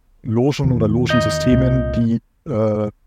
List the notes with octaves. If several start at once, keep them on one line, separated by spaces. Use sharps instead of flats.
E2 D#3 F3
D#5 G6
C2 A#2 A3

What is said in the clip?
Logen oder Logensystemen, die äh,